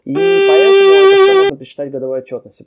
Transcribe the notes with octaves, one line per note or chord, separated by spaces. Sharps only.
G4